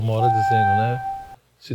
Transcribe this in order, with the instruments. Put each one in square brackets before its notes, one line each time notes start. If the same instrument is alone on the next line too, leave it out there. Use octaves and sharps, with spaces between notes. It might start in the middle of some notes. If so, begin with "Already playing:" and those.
[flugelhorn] G5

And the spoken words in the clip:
uma hora dizendo, né? Se